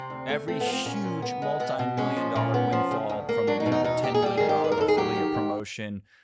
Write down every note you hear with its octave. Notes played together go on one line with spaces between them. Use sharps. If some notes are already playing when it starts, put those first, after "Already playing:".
Already playing: C3 C4
D2
A3
A3 C4
B3
F3
C4
A#2 C#4
A#2
B3
G#3
B2 B3
B2
G#3 C#4
F3
A#2
B3
F3
C#3
D2
A#3
F#3 D4
D#4
B2
D#4
E2 D#4
E2 G4
G#4
G3 G4
D#3 G#4
G4
D#2 B4
A#4
D#2 A4
G#4
F#3 G4
D#3
G#2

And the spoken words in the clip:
every huge multi-million dollar windfall from you know the $10 million affiliate promotion